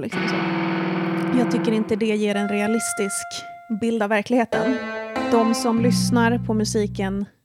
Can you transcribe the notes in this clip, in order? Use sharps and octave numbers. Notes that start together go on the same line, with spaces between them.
E3 F#3
F5
A3
C4
B1